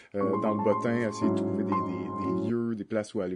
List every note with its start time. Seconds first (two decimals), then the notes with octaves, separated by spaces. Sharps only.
0.21 A2 G#3 C#4 E4 C#6
0.33 C6
0.46 C6
0.59 A5
0.72 C6
1.21 G#2 F#3 C#4 E4
1.72 C6
2.22 A2 F#3 C#4 E4